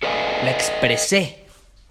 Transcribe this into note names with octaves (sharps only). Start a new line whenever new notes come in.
A4 B4 D5 D#5 F5 G#5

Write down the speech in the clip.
la expresé,